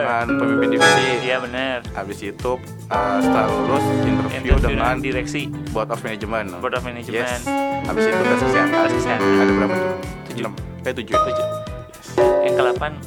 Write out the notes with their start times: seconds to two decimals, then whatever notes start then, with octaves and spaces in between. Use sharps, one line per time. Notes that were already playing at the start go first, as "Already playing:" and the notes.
0.29 C#3 F6
0.58 B4
0.80 C#3 F#3 D4 E5 G#5
2.92 C4 B4 D5 A5 D6
3.23 A1 A#4 G5
3.68 G#2 C3 G#4
4.51 D3 D4
7.46 C#4
7.81 D#2
7.96 A3
8.11 F#3
8.24 B3
8.40 C3
8.53 D4
8.72 E4
8.89 B2
9.06 B3
9.19 G2
9.69 F#3
11.14 D#5
12.18 C#3 F#4 C5 D5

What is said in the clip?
dengan pemimpin divisi. Iya, benar. Habis itu uh, setelah lulus interview, dengan direksi, board of management. board of management, Yes. Habis itu tes kesehatan. tes kesehatan. Ada berapa tuh? Tujuh. Enam. Eh tujuh ya? Tujuh. Yes. Ya, yang ke-8